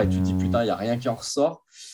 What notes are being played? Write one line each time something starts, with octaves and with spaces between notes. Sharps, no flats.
F#2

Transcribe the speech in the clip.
et tu te dis putain, il n'y a rien qui en ressort,